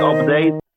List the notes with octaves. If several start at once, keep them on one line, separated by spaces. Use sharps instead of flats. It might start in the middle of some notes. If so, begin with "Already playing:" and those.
Already playing: D#3 C5 D#5